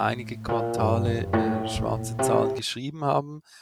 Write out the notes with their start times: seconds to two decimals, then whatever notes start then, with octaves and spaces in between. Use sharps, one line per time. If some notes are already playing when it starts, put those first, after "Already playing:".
Already playing: A2
0.49 A#2
0.77 G2
1.05 F2
1.33 A2
1.75 A#2
2.19 C3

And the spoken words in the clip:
einige Quartale äh, schwarze Zahlen geschrieben haben,